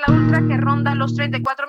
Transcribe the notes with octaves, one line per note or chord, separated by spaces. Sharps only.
A#2 D#3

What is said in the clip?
la Ultra que ronda los 34